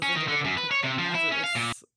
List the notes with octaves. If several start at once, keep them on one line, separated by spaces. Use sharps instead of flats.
C#4
D#3
D3
F#2
B4
C#5
C3
F3
E4
C#4
F5
A#2